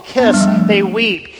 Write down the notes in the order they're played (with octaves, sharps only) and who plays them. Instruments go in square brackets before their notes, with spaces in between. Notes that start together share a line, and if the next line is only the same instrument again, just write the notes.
[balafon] B3
D4
G3
F3
A3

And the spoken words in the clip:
kiss, they weep.